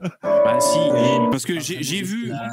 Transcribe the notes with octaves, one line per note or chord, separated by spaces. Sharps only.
D4 E4 C#5
F5
A#3 D#4 B4 E5